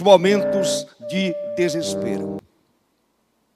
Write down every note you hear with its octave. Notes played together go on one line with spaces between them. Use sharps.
D3 G#3 C4 D5
D5
G2 D#3 G3